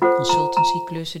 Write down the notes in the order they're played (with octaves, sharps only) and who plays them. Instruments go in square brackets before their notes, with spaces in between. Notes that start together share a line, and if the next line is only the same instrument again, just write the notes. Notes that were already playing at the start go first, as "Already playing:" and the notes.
[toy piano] F4 A4 C5 F#5
A#5
A#5